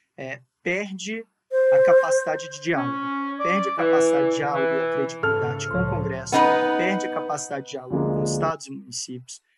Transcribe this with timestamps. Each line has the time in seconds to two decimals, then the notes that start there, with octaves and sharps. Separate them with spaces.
1.52 C5
2.75 C#4
3.39 D5
3.78 E3
4.52 E3
5.23 G#2 C#3 A4 F6
5.71 C#2 A2 F3 C#5 C6
6.32 B3 D#4 B4
7.90 D2 F3 G#3 A#3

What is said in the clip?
é, perde a capacidade de diálogo, perde a capacidade de diálogo e a credibilidade com o Congresso, perde a capacidade de diálogo com os estados e municípios,